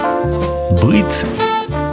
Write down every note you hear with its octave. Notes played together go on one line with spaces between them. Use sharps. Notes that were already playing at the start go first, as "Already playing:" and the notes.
F4 C5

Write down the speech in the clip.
ברית